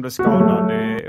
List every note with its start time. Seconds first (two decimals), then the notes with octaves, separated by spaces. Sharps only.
0.19 F#4
0.26 A3
0.33 F#3
0.40 A3